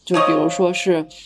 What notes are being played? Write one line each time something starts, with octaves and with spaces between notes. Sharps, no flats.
F3 C#5 D#5